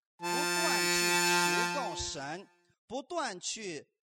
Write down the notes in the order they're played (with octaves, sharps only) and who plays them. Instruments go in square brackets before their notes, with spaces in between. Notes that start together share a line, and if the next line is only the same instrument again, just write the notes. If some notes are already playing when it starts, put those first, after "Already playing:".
[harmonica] F3 A5